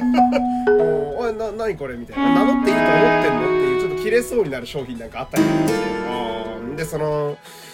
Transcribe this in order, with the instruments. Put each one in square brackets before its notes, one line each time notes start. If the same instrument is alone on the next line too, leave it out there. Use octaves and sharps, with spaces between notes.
[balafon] B3
F#5
G#4
E5
[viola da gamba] B3 C#4
E3 D#4 G#4
F#4
[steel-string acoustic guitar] D#3 F#3 G#3 C4 D#4 E4
G3 A#3 F4 A4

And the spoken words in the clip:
おおな何これみたいな。名乗っていいと思ってんのっていうちょっと切れそうになる商品なんかあったりなんかして。あでその